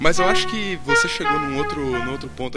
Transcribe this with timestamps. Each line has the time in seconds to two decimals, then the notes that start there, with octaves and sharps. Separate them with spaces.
0.18 F#4
0.88 A#4
1.23 G#4
1.57 G#4
1.92 F4